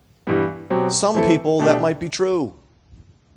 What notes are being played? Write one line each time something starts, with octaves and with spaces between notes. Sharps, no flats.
G2 E3 G3 B3
B2 F#3 C4 G4
E3 A3 C4 E4 A4
B2 A3 D4 G4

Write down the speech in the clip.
Some people, that might be true.